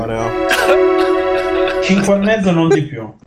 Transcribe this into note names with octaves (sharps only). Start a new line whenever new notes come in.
E4 F#4 C#5 E5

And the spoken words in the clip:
ore ho? 5 e mezzo, non di più.